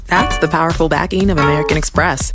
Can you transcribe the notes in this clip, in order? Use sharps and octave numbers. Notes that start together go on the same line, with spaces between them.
F#4 D5
D5
C#4 A4 A#4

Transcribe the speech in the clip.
That's the powerful backing of American Express.